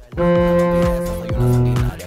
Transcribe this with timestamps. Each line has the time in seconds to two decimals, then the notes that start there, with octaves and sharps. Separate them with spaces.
0.18 F3
1.35 B2